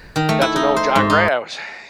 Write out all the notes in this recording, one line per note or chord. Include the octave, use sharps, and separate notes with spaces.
D#3
A3
E4
D#4
C5
G#2
D#4